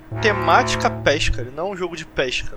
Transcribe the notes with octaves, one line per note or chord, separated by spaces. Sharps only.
D2 A2